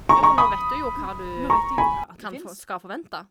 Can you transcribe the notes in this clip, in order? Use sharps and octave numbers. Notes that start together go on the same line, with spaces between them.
A#5 C#6
A#5 C#6
B5 D#6
A#5 C#6
G#5 B5